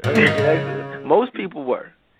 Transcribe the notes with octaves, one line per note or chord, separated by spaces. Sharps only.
B2
D#3
D#4
C#3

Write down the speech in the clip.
I mean, most people were.